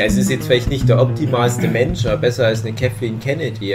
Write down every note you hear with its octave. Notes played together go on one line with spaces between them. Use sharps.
G3
E3
D#3
C#3
C#3
B2
A#2
B2
D#3
D#3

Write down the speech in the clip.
Also es ist jetzt vielleicht nicht der optimalste Mensch, aber besser als eine Kathleen Kennedy.